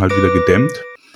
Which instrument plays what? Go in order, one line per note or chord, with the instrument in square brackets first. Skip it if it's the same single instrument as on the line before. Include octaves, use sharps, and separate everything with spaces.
[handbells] B4 D6 A#6 D7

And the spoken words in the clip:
halt wieder gedämmt.